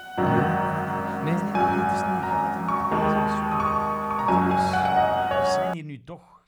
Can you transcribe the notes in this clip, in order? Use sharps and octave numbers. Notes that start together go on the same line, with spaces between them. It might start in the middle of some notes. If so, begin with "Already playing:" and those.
Already playing: F#5
G#1 F#2 D#3 F#3
G#1 F#2 F#3 G#5
A#5
C#6
D#2 D#3 G#3
D#6
C#6
C#6
A#5
F#1 F#2 F#3 G#5
G#5
F#5
F#5
D#5
C#5